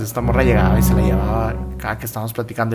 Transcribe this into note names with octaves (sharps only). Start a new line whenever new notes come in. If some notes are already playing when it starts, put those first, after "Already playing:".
C2 F#2 F#3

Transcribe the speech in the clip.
Esta morra llegaba y se la llevaba cada que estábamos platicando.